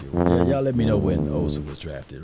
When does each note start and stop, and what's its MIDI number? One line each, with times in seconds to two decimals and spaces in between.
0.13 0.51 41
0.75 1.68 38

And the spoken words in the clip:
year. Yeah, y'all let me know when Osa was drafted,